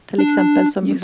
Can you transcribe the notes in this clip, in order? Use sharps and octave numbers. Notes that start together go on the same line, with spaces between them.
D4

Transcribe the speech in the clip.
till exempel som Just